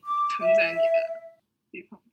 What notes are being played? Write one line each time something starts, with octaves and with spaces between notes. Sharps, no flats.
D6
E5